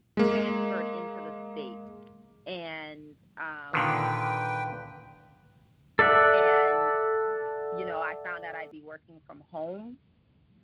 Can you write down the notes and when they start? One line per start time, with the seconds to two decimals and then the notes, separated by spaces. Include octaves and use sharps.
0.17 G#3 A#3
3.73 A#2 D3 D#3 B4 G5
5.99 A4 D5 E5 F#5